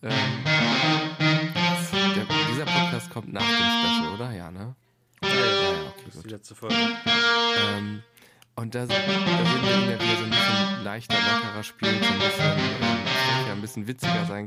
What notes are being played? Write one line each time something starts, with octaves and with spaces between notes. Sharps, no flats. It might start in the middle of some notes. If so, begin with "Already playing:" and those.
C3
D#3
A#2
C3
D#3
D#3
F3
G3
D#3
F3
A#3
G3
A#3
A#3
G3
G3
F3
A#3
G3
F3
A#3
G3
A#3
G3
A#3
G3
D#3
C3
A#2
C3
F3